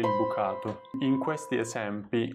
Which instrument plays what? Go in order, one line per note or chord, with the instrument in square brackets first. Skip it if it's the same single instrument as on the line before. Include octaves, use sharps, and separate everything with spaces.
[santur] C5 B5 C6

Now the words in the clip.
il bucato. In questi esempi